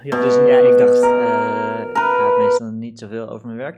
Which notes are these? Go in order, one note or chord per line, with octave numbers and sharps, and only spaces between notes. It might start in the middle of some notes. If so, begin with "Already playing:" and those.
B2
A#4
A#4 B4